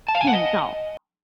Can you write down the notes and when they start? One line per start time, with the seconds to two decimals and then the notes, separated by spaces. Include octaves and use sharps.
0.09 A5
0.15 F5
0.21 G#5
0.27 F#5
0.33 D#5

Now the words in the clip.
建造